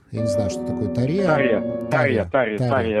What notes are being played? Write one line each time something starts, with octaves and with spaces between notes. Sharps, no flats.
E2 D5
E2
F#3
E2
E2
E2
F#3 C#5
D5
A#2 C#5
A#2
A#2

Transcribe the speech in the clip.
Я не знаю, что такое Тария. Тария. Тария, Тария, Тария.